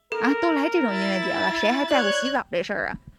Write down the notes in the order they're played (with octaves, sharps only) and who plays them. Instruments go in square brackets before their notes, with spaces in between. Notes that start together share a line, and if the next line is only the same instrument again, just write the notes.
[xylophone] A4 [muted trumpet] A#4
[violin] E4 A6
[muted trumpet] C#5 [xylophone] D5 [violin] F#6 G#6